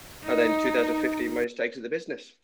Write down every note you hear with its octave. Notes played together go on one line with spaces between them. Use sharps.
D#4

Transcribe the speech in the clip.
And then 2015 managed to exit the business.